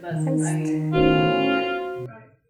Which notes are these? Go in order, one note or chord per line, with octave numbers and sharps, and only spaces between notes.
D#3
A2 B3 C#4 F4 F#4 C5